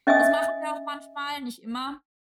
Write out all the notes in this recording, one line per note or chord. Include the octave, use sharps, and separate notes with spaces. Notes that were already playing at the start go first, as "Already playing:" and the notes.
C#4 D#5 E5 G#5 D#6